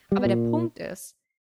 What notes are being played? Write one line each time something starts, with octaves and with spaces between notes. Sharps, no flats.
G3
B3
A#2